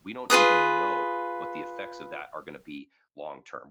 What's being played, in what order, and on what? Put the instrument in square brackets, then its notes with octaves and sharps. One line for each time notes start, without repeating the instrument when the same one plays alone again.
[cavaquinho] F4 G#4 B4 D#6